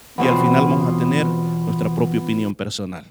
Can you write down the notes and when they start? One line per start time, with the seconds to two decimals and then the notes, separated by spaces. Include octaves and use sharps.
0.18 E2 B2 B3 C4 F4